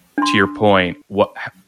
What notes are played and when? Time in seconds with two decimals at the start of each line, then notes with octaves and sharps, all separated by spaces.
0.18 D4 C6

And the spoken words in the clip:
to your point, what